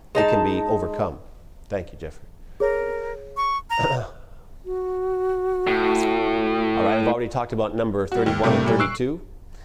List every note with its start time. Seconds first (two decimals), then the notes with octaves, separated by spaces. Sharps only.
0.15 G#3 D#4 A5
2.60 G#4 A#4 C#5
3.37 C#6
3.70 A#5
4.65 F#4
5.67 A2
8.12 G3 F#4
8.26 D#2
8.44 A2 C3 G3 A3 A#3
8.66 A#2 G3
8.79 C#6 E6 F#6 C7 D7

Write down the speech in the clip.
it can be overcome. Thank you, Jeffrey. All right, I've already talked about number 31 and 32.